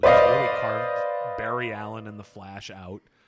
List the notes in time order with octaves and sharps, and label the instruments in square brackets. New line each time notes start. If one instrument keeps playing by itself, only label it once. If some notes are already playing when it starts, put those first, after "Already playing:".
[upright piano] B4 C5 D5 D#5 F5